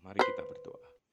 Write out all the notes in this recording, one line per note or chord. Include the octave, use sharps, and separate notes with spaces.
B4 C5